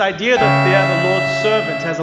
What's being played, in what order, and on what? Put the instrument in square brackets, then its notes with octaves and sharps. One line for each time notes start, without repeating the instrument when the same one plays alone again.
[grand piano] C#3 G5 [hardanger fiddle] E5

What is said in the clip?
idea that they are the Lord's servants has a